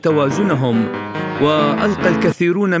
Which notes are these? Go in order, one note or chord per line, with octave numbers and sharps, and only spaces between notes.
G#2
E3 G3 A#3 D#4
B2
G3 B3
G#2
D#3 F#3
G2
E3 A3
E2
C#3 E3 A3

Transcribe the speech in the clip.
توازنهم وألقى الكثيرون